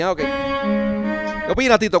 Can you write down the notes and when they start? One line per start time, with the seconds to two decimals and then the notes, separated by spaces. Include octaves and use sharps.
0.19 C#4
0.63 G#3
1.05 D#4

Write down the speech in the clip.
Ah, ok. ¿Qué opinas, Tito?